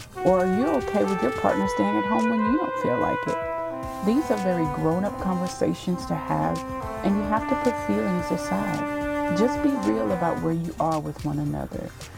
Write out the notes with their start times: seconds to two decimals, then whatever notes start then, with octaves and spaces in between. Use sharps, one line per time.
0.16 F#4
0.61 G4
1.04 A4
1.48 B4
2.38 C5
2.81 B4
3.26 E4
3.71 C4
4.14 B3
4.59 B3
5.04 C4
5.92 C4
6.81 A3
7.10 D4
7.40 D4
9.47 D4
9.76 C4
10.06 B3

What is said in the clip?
Or are you okay with your partner staying at home when you don't feel like it? These are very grown up conversations to have, and you have to put feelings aside. Just be real about where you are with one another.